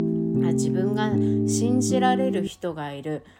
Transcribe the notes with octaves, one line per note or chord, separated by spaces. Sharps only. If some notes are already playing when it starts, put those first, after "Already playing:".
Already playing: E3 A3 C4 E4 G4
C3 A3 C4 G4
A2 A3 D4 G4
G3 E4 G4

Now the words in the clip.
自分が信じられる人がいる。